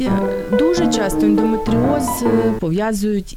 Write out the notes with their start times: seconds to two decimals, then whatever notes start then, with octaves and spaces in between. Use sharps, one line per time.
0.06 G3
0.23 B4
0.53 B4
0.77 D#2
0.94 A4
1.12 D#3
1.38 A4
1.67 B1
1.84 F2
2.08 B5
2.25 A2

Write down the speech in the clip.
е, дуже часто ендометріоз е, пов'язують